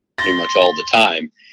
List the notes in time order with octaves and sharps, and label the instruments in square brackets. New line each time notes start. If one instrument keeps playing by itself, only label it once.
[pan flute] C6 [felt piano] A6 A#6